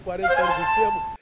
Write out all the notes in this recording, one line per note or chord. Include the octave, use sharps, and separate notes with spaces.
F5
C5
G#5
C6
A5